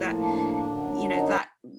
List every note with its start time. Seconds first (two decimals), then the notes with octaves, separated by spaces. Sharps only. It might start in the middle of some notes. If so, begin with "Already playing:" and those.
Already playing: A2 F3 A#3
0.17 D4
0.65 F#2 D3 F#3
1.14 D#4